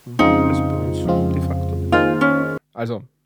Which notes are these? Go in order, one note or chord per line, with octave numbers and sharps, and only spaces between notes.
F2 C#3 G#3 C4 D#4 F4
F2 C#3 G#3 C4 F4
D#3 A#3 D#4 F4 G#4 C5
C#4